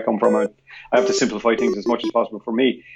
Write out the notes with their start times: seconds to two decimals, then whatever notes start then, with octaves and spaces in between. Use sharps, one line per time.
0.24 B4
0.97 G4
1.59 G4
1.68 F#4
1.86 F4
2.04 E4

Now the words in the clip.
come from. I, I have to simplify things as much as possible for me.